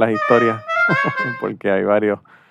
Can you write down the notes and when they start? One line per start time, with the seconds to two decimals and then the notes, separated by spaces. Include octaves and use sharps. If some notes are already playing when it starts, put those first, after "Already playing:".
0.14 D#5
0.22 D5
0.29 D#5
0.68 E5
0.76 F5
0.89 C5
0.96 C#5
1.16 C5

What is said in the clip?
las historias, porque hay varios,